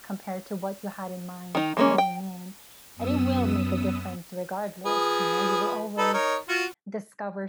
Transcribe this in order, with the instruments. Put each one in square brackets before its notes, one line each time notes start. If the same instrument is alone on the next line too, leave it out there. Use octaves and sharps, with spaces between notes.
[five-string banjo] D#3 D#4
E3 G#3 A#3 B3 C#4
G5
[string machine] F#2 B3 D#6 E6
[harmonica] F3 G#4 B4
D#4 A4 B4
D#4 A#4 C#5
F4 F#4